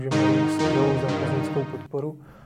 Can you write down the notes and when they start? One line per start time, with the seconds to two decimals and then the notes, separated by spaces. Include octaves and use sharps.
0.11 G#2 D#3 D#4
0.59 F2 D#3 D#4
1.08 G2 D#3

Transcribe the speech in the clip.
že mají skvělou zákaznickou podporu